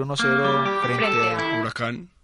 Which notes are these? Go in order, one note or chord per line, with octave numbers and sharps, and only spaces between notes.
A#3
G3
G4
G4
A4
E4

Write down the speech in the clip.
1-0 frente, Frente a a- Huracán,